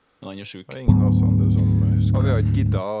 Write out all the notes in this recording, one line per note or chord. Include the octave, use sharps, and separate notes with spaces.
D2 G#2 F#3 B3